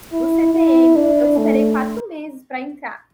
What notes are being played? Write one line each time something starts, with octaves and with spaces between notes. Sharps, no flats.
E4
E4
D4
A3